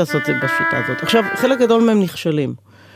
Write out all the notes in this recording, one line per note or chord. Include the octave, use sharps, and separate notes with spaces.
D4
D4
E4
D4
E4
G4
A#4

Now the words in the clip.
לעשות את זה בשיטה הזאת. עכשיו, חלק גדול מהם נכשלים.